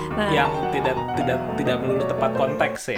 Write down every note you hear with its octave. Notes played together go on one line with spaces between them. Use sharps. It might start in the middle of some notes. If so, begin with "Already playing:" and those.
Already playing: D#2 D#3 F#3 B5 C6
D#2
D#3 B5
A#5
D#2 A5
G5
F#3 F#5
G#5
D#2
A5
B2 A#5
F#5
E2
F5
F#3 E5
A3
B2 D#5
D#5
E2
D5
F#3 C#5
A3
A#2 C5
C5
C#5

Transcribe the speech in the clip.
Nah, yang tidak tidak tidak melulu tepat konteks ya.